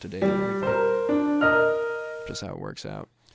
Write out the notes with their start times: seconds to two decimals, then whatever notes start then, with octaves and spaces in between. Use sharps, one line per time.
0.22 G3
0.63 A#4 C5
1.09 D4
1.41 A#4 D#5 F6